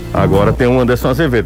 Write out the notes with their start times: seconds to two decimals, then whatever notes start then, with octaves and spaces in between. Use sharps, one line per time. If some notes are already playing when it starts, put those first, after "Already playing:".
Already playing: A#2 F3 A#3 D#4
0.15 D#3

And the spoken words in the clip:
Agora tem o Anderson Azevedo.